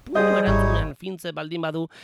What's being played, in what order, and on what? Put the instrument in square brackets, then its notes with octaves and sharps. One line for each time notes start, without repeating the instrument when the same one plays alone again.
[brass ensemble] G3 [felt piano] G#4 D#5 [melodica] C5 D#6
[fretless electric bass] G#1 [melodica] D#4 E4 C#5